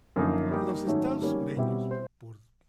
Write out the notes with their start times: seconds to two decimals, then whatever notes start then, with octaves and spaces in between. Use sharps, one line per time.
0.16 F#2 D3 F3 A#3 D#4
0.51 G3 A#3 D#4 G4
0.86 G#2 D#3 F#3 A3 C#4
1.21 D#3 G3 A#3 C#4
1.56 B2 G3 C4 E4 G4
1.91 C5